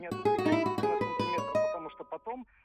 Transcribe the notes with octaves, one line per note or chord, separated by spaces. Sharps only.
F#4
G#4
F#4
D#4
E4
F#4
F#4
G#4
B4
B4
C#5
D#5